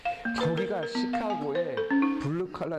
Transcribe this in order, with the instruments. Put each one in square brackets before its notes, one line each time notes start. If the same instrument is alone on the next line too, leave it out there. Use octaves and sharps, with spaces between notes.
[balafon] F5
A#3
B4
A#4
A#4
B3
F5
G#5
C5
A4
C#4
D#4